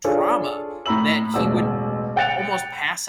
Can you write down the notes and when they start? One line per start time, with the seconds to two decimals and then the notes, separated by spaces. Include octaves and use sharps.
0.04 D4 F4 G#4 A4 C#5 D5
0.86 A2 A#5 B5 E6 F#7
1.34 E1 A1 E6
2.16 F#5 G5 F#6 A6 C#7 F7